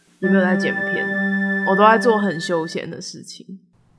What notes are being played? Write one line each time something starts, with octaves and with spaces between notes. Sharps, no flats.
G3 A6